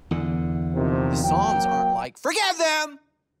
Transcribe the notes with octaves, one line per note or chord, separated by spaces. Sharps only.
E2 D3
C3 D#3 F3
F#3 A#3 G5